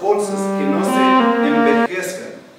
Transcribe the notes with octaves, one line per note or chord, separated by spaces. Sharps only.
G3
C4
A#3
A#3